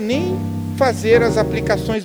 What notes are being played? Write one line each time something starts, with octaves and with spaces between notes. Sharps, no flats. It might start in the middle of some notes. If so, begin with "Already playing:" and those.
G2 E3 G3 A#3 D4
D2 C3 D#3 F#3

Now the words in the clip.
nem fazer as aplicações